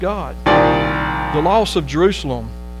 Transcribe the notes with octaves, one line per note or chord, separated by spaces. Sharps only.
C2 A#2 D#3 D5